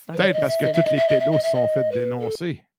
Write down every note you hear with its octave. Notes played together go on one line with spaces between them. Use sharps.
B4
C#5
D#5
E5
D#5
E5
D#5
E5
D#5
E5
D#5
E5
D#5
B4
A4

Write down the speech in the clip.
Peut-être parce que tous les pédos se sont fait dénoncer.